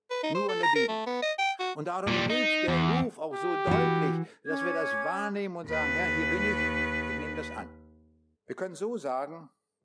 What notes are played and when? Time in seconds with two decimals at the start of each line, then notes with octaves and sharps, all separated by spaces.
0.11 B4
0.23 D#4
0.35 C5
0.49 A4
0.63 A#5
0.76 A#4
0.88 A3
1.07 B3
1.22 D#5
1.38 G5
1.59 F#4
2.07 A#2 G3
2.30 D#4
2.68 E2
3.34 G4
3.67 E3 F#4
4.47 C#4 D6 G#6
5.66 D#2 B4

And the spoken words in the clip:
Nur in der Bibel. Und darum gilt der Ruf auch so deutlich, dass wir das wahrnehmen und sagen, Herr, hier bin ich, ich nehme das an. Wir können so sagen,